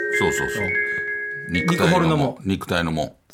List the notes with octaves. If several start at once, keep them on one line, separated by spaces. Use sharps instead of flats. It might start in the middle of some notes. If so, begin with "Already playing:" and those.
Already playing: F4 G#4 C#5 G6 A#6
G#6 C7
G6 A#6
C7
C#7
G#6 C7
G#6 C7
D#4 A#4 C#5 A#6 C#7
A#6
G#6 C7